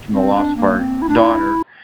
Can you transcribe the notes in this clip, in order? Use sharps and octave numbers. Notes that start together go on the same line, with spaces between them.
C4
D4
A#3
C4
E4
D4
E4